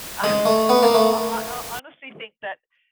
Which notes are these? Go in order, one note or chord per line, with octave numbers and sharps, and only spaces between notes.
G#3
A3
B3
A#3
A3